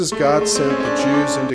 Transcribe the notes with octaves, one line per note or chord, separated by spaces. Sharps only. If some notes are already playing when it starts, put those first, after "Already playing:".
A3
G#3
A3
C4
C#4
C#4
D4
C#4
D4